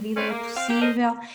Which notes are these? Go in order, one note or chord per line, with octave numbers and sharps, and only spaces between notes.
C4 C#4 B4 D5
A#3
C4 F5
A#3 G4
A4 A#4 C5 D#5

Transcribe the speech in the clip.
vida é possível